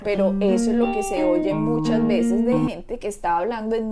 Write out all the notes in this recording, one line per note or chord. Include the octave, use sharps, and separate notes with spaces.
G3
A#3
G4
D#4
D#3
A#3
A#3
D#3